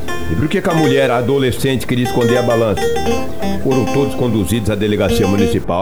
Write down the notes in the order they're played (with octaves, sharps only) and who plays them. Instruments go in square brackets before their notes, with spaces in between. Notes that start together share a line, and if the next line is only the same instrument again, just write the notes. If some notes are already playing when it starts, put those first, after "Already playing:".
[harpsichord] F4
F4
G4
A#4
G4
A#4
F4
G4
F4
G4
A#4
G4
A#3
C4
G3
C4
C4
A#3
C4
A#3